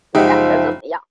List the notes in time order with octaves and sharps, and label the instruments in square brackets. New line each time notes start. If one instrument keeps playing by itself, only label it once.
[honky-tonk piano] F#1 E5 G5 [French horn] F3 [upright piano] G#3 G4 F#5 [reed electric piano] D#4